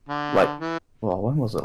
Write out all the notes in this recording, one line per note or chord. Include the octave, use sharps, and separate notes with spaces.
D3
E3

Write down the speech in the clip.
like, well, when was it?